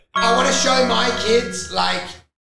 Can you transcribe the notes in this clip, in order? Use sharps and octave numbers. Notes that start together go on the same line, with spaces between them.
F#3 D#5 E5 B5 C#6 F6 G#6